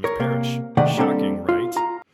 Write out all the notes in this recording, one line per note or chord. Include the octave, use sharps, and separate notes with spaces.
A#4 C#5
C3 A#3
C3 D#3 A3 D#4 D5 F#5
G3 A#3 C4 D4 D#4 A4
F4
F4 A#5